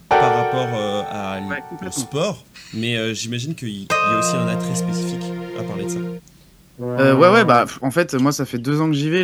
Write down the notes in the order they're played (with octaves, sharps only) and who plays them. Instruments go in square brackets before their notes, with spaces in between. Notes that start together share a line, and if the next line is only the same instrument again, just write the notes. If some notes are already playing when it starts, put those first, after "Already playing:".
[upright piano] F#4 A4 A#4 D5 F#5 G5
[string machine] F3 F4 A#4 [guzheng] C5 D#5
[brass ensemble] B2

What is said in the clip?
par rapport à, au sport, mais j'imagine qu'il y a aussi un attrait spécifique à parler de ça. Euh, ouais, ouais, bah en fait, moi ça fait deux ans que j'y vais.